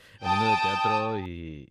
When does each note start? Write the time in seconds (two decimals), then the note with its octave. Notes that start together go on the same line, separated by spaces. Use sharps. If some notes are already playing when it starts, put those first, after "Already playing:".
0.24 G5 A5 D#6